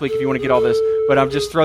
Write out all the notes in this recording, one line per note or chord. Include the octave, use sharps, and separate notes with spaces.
A4
G#4
A4
G#4